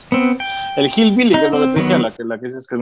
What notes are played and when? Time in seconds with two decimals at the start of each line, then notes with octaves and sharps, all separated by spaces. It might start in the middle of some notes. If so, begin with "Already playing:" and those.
0.12 B3 C4
0.40 G5
1.34 D#4
1.53 C4
1.76 D#3 F#3 B3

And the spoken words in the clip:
el hillbilly, que es lo que te decía, la que, la que dices que es